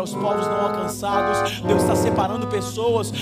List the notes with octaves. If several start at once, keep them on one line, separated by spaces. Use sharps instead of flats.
B2 D3 G3
G#3 G#4 A4 F#5
F4 G#4 D5 F#5 G5
F2 G#2 B2 F3 F#3
B3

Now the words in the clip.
aos povos não alcançados. Deus está separando pessoas,